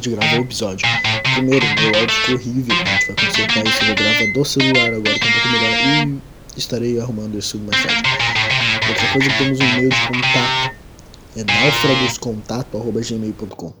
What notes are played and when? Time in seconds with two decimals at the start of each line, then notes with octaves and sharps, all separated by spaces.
0.22 D#3
0.84 A#2
1.05 A2
1.26 C3
1.62 D3
1.78 D#3
1.94 F3
2.09 A3
2.71 F3
2.87 G2
3.19 G3
3.35 A3
3.50 A#3
3.66 C4
3.81 C4
3.98 D4
4.61 D#4
4.75 F4
5.07 D4
5.23 A#3
7.73 C4
7.89 A#3
8.05 C3
8.20 A#2
8.36 A2
8.51 C3
8.61 A#2
8.67 A2
8.82 A2
8.99 G2
9.30 A2
9.61 A2
9.92 A#2
10.23 C3
11.49 A#2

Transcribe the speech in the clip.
gente gravou o episódio. Primeiro, meu áudio ficou horrível. A gente vai consertar isso. Eu vou gravar do celular agora, que é um pouco melhor. E estarei arrumando isso mais tarde. Outra coisa é que temos um e-mail de contato. É náufragoscontato.gmail.com.